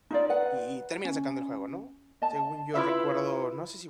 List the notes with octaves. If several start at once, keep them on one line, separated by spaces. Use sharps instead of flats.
D#4 F4 D5
B4 F#5
C#4
D#5 A5
E4 F4 B4 E5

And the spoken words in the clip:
Y terminan sacando el juego, ¿no? Según yo recuerdo, no sé si